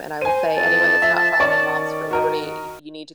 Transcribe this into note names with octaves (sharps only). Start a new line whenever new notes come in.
C5 G#5 D#7
F2 A5
F3 E5
D#3 C#4 D5 C#6
F#4 A#4 D#5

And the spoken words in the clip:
And I will say, anyone that's not following Moms for Liberty, you, you need to